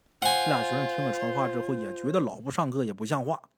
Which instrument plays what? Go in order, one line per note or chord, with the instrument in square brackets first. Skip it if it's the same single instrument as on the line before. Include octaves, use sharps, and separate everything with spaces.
[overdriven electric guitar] F4 [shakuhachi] C5 [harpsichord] F#5 G#5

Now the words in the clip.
这俩学生听了传话之后，也觉得老不上课也不像话